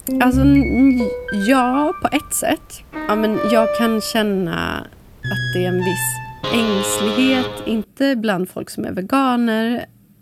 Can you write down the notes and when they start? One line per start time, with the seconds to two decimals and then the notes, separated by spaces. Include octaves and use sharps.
0.08 C4
0.33 C#2
0.56 C#7
1.00 B4
1.28 G6
1.74 D6
2.93 D#4
3.34 D5
5.25 B2 G#6
5.81 A5
6.44 G#4 C5